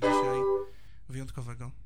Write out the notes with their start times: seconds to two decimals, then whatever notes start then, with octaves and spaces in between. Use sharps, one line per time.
0.02 D4 G4 B4